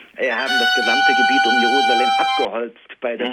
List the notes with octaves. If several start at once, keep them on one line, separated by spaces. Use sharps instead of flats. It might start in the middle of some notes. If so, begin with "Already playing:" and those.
B6
A6
G6
F#5 F#6
G5
F#6
E6
E6
C6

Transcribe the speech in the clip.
äh, haben das gesamte Gebiet um Jerusalem abgeholzt bei der Ja.